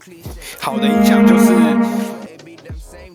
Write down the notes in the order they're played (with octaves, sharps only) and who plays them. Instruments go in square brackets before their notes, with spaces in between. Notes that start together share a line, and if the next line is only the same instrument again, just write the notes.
[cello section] G#3 A#3